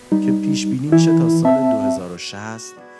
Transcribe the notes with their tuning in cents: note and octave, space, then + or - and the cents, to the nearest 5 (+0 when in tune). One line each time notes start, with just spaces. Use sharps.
G3 -5 D#4 +0
E3 +0 E4 +0
C4 -15 E5 +0 A5 +0